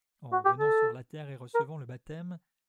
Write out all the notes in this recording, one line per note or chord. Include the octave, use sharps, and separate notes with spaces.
F#4
G4
A4
A#4